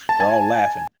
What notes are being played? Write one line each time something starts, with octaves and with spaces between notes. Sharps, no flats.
A5
G#5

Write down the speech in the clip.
They're all laughing.